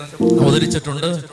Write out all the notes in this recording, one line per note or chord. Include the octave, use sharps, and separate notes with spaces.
A2 F3 A#3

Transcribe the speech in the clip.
അവതരിച്ചിട്ടുണ്ട്